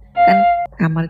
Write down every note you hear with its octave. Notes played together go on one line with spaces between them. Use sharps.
F5